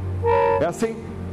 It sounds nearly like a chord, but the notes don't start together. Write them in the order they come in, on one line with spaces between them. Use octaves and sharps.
A#4 A5 B5 C#5